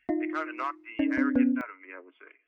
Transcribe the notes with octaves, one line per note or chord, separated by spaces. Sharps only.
D#4 F4
C#4 D#4
C4 D4
B3 C#4